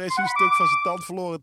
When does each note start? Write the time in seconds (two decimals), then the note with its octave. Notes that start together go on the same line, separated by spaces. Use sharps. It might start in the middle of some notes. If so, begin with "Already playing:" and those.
0.08 C6
0.17 F#5
0.27 B5
0.36 D6